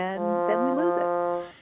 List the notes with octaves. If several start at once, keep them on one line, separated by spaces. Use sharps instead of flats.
F3
F3